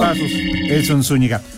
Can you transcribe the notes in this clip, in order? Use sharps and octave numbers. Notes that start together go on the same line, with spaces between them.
F3 F#3 C#4 D#4